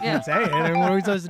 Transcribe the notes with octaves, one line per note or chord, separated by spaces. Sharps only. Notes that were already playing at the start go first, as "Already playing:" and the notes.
Already playing: G5
E5
E6
B5
G5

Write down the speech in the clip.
Yeah. can't say it. I mean, what are we supposed